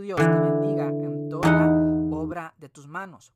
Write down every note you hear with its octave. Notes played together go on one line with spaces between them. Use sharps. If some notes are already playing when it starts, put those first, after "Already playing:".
D3 E3
E2 D#4 F#5